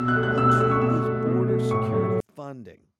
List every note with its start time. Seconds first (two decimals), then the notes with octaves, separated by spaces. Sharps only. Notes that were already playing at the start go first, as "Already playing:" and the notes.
Already playing: B2 E6
0.08 F#6
0.16 A3
0.23 F#6
0.38 B2 E6
0.49 F#6
0.60 A3 E6
0.71 C#6
0.82 B2 E6
1.05 A3
1.26 B2
1.48 A3
1.71 A2 C#6
1.93 F#3 A3